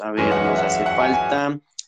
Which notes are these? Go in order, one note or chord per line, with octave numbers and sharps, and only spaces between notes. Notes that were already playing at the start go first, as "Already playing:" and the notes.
F#2 E3 G#3 C#4 G#5
F#5
E5
F#5
E5
F#5
G#5
G#5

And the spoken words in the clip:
A ver, nos hace falta.